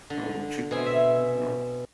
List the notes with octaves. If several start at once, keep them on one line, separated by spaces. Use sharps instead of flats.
D3
B2 C4 G#5
E5